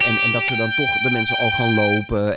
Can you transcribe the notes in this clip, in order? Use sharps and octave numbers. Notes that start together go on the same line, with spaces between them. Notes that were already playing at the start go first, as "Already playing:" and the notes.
G4
G5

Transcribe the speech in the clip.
En, en dat ze dan toch de mensen al gaan lopen.